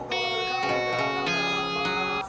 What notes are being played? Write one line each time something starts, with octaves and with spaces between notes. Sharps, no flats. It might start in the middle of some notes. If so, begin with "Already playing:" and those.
Already playing: B2
F#4
C#3
B2
B2
C#3
F3 G#4
F#3